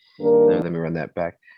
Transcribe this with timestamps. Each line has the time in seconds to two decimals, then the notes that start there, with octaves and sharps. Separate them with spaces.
0.20 G2 D#3 A#3 D4 A#4